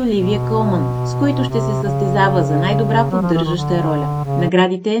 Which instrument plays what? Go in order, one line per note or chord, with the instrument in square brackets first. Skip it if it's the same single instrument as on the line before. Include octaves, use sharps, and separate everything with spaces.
[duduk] B2
C3
C#3
F#3
F3
E3
D#3
D3
C#3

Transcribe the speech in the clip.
Оливия Колман, с които ще се състезава за най-добра поддържаща роля. Наградите